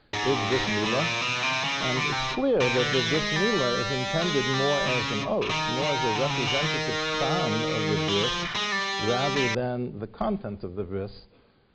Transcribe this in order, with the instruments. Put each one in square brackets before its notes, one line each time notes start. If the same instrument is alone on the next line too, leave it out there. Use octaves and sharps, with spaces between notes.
[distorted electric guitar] G#2
G2
G#2
G#2
A2
A#2
B2
C3
C#3
D#3
D3
C3
C3
D3
E3
G#3
G3
G#3
G3
C#3
D#3
D#3
D3
C#3
D3
D#3
E3
F3
G#3
G3
G3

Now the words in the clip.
is Bris Milah. And it's clear that the bris milah is intended more as an oath, more as a representative sign of the bris, rather than the content of the bris.